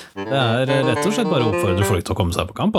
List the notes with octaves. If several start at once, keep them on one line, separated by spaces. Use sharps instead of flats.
G2
A2
A#2
D3
D#3
D3
D3
D#3
D#3
F3
F3
G3